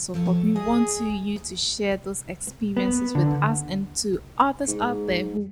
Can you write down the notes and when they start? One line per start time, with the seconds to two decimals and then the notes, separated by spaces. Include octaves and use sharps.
0.14 F3 A4 C#5
0.56 G#4 D#5
2.77 B3
3.15 D3
4.67 G#2